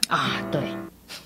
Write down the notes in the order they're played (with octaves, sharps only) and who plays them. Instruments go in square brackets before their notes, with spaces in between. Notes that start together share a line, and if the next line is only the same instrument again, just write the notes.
[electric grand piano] A#1 G3 [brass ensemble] B3 C#4 E4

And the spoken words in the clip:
啊，对。